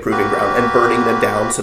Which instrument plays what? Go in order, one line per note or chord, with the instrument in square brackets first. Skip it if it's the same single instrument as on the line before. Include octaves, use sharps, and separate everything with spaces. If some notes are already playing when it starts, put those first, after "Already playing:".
[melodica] A#3 F#4 G4 B4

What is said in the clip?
Proving Ground, and burning them down so